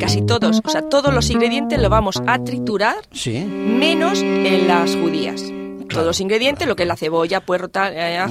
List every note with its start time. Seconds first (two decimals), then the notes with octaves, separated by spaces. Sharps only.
0.07 G#2
0.42 A3
0.67 D#4
1.06 D2
1.34 A#3
1.77 B1
2.15 B2
3.44 G3 C#4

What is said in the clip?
casi todos, o sea, todos los ingredientes los vamos a triturar Sí. menos en las judías. Claro, Todos los ingredientes, claro, lo que es la cebolla, puerro, tal, eh, ajo.